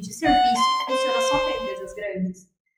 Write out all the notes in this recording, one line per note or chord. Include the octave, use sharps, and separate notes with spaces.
F#5
C6
C5